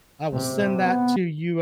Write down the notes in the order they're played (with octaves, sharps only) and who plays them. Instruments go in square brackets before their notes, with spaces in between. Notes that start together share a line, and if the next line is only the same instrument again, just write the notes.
[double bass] C3
B3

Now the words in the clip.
I will send that to you.